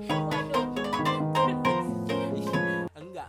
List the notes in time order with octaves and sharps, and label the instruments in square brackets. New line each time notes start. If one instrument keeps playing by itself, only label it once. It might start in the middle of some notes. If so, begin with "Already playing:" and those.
Already playing: [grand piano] G#3
[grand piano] D#3 [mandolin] B4 C#5
[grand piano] D#3 [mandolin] B4 C#5
[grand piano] B3 [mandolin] A#4 C5
[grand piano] G#3 [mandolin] C#5
[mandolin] D5
B4 C#5
[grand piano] D#3
[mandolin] C5 D5
[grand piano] D#3
[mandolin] A#4 C5
[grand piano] B3
[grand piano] F3 [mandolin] A#4 C5
[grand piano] A2
[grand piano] C#4 [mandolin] A#4 C5
[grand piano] G#3
[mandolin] C5
[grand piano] F3 [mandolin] B4 C#5